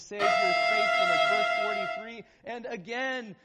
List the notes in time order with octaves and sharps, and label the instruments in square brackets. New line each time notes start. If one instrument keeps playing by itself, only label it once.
[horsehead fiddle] E5 F5